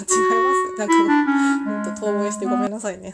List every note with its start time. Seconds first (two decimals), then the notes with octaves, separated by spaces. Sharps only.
0.10 F#4
0.88 E4
1.07 D4
1.26 C#4
1.66 G#3
2.04 G#3
2.43 B3